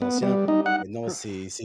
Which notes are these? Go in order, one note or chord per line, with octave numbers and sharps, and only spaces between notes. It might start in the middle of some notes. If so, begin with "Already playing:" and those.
B3
G3
D#4
F#5